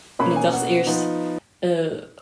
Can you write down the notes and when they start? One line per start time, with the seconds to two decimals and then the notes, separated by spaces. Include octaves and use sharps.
0.19 B2 A#3 C#4 B5
0.36 G#5
0.53 F#5
0.87 F3 B3 D#4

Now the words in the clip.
En ik dacht eerst, uh,